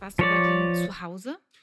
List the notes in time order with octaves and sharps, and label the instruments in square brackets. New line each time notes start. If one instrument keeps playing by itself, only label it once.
[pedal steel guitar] F3 C#5 D5